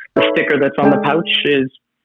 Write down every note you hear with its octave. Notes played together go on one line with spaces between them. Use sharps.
D#4 A4 B4 C#5 E5
G#3 G#4 A4 D5 D#5 G5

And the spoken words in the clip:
the sticker that's on the pouch is